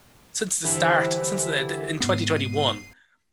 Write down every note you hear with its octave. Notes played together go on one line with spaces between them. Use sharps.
G2 D3 E3 F3 E4 G4
G#2 B3 C7 D#7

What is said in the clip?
since the start since the, in 2021